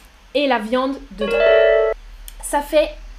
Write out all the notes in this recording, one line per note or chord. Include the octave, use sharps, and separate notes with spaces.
C#5
A#4
D5
E5
A4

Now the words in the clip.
Et la viande dedans. Ça fait